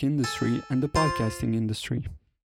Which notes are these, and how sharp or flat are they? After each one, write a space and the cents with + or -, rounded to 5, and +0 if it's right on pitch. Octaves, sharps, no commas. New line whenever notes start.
A4 +0 G#5 +0
F4 +0 C5 +0 D#6 -25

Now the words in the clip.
industry and the podcasting industry?